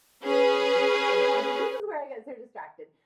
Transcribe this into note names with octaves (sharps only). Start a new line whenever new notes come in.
C#4 G#4 B4